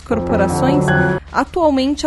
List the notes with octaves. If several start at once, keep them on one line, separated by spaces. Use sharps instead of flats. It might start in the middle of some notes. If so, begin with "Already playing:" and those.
F2
F2
D3
F#3
F2 F#6 G#6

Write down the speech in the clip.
corporações atualmente